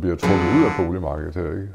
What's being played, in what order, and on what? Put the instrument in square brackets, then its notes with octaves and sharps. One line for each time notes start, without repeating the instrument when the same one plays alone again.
[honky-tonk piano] G#1 G#4 [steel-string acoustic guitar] F2 F#3 B3 [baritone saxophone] D3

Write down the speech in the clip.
bliver trukket ud af boligmarkedet her, ikke?